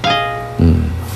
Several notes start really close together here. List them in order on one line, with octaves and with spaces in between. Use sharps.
F5 G#4 D#5